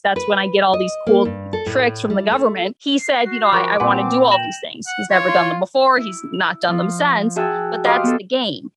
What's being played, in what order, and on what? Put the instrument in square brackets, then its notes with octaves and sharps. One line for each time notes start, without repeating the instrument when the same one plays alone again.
[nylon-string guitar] B4
D#5
A#3
G2
A4
A2
G3
A3
[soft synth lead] C7
[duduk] F#4
[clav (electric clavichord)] F3 A#4 G5 [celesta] B5 C#6 [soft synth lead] D6
[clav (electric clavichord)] A#2 B4 [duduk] C4 [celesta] F#5 G#5 C6
[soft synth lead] G5 [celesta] A#6 E7 F#7
[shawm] F#5
[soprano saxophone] F4 [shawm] C#5
[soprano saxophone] F4
[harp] E4
F3 F4
F#4 G#4 E5 G5 A5 F#6
G4 B4 D#5 F5 C6 D6
B3 A4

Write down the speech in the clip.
That's when I get all these cool tricks from the government. He said, you know, I, I want to do all these things. He's never done them before. He's not done them since but that's the game.